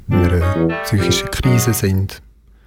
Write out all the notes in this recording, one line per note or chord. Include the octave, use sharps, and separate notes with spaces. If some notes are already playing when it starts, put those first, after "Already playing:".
F2 C4 D4
C#4 D#4
E2
G3 A3
F2 G3
F#2 F#3 G#3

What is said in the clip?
in einer psychischen Krise sind.